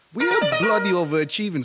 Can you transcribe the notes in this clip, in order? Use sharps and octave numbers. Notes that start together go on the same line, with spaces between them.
A#4
A#4
D5
D#5
A#4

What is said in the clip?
We are bloody overachieving.